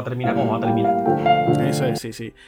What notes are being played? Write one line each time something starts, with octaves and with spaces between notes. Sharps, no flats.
A2 G3 A#3 F5
A2 G3 A#3 G5
F5
D3 F3 A3 G5
F5
D3 F3 A3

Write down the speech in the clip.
a terminar como va a terminar. Eso es, sí, sí.